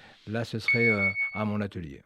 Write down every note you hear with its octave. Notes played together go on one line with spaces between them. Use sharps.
C#7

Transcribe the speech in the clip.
Là, ce serait euh, à mon atelier.